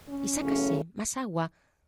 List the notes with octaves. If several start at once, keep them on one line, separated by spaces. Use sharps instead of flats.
C#4
E2 C#3 F#3 A3 C#4